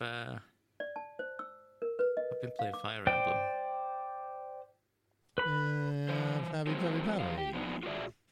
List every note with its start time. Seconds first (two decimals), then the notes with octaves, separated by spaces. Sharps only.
0.80 D5
0.96 A5
1.19 C5
1.39 E6
1.82 A#4
1.99 B4
2.17 D#5
2.59 F5
2.74 D6
3.07 C5 D5 G5
5.38 B4 B5
6.09 E3 C5
6.67 F3 F#3 G#3 A#3 C4
7.20 F2 F3 G4 F5
7.38 G4
7.53 F3 B3 D4 D#4
7.83 F4 F#4 G#4 A#4 D5 E5